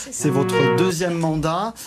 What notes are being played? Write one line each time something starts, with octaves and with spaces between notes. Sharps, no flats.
A#2 F#3
A#4